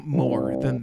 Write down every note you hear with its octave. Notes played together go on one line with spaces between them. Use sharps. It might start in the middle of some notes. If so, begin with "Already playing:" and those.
C2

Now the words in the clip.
more than